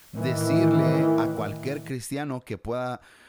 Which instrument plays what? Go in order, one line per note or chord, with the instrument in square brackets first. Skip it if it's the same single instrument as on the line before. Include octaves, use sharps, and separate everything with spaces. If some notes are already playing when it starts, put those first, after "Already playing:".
[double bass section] A2 D#3 E3